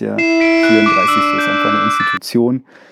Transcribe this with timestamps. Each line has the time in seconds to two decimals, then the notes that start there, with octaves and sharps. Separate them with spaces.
0.18 E4 C7 E7
0.40 B6 D7
0.63 F#6
0.86 D6
1.08 D4 E6
1.38 G6
1.69 G6
2.00 A6